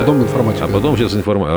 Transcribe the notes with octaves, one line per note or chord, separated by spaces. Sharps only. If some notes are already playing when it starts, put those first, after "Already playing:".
Already playing: G4 G#4 A#4 C5
G2 D3 G3
G#1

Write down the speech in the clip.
потом информатика. А потом сейчас информатика.